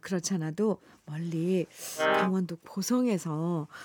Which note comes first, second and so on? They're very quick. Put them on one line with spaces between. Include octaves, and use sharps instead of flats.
D#3 C3 G3 G#3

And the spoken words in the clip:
그렇잖아도 멀리 강원도 고성에서